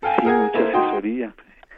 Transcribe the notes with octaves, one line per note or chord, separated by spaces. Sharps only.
A4 F5 G5 G#5
G#4 A#4 F#5 G#5 G#6
A3 A#3 E4 C5
D#4 F#4 G5 C6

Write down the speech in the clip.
Sí, mucha asesoría.